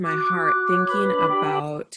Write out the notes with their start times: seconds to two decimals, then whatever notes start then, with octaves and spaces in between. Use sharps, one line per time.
0.04 F#4 D6 F#6
0.25 F#4 D6 F#6
0.47 F#4 D6 F#6
0.67 C#5 D6 F#6
0.89 B4 B5 D6
1.09 D4
1.30 G4 G5 B5